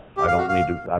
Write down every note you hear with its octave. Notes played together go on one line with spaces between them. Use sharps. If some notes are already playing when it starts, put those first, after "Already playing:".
G4
F5
F#4
F5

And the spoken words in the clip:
I don't need to. I